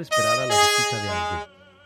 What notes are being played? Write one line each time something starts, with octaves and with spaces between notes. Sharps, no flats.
D#5
G#4
G#3